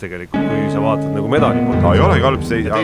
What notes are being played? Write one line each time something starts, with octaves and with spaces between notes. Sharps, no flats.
D3 G#3 C#4
A#2 G#3 B3
F2 D3 D#3 G3
E2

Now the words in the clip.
tegelikult, kui sa vaatad nagu medalipotentsiaali no,. ei olegi halb seis, aga